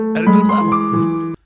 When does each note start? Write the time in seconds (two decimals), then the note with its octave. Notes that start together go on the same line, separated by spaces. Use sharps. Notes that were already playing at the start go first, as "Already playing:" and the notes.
Already playing: A3
0.26 G#3 B5
0.49 C6
0.61 E3
0.72 D6
0.93 E3